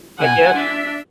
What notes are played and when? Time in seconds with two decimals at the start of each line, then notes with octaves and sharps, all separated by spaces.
0.18 F#5 G#5
0.56 D4 E5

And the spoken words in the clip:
I guess,